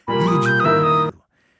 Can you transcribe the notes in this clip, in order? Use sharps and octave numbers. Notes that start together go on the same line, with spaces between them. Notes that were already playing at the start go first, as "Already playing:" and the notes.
A#2 G3 A#3 B5
D#6
G6
D#6
D#3 A#3 E4 A#4 E5 E6
D#6